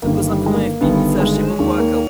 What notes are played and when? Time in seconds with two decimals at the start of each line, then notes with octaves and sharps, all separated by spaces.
0.02 G1 G2 D#3 A#3
0.29 G3
0.46 G#3
0.54 A#3
0.81 G1 G2 D#3 B3
1.20 G#3
1.59 D#2 D#3 G#3
1.79 A#3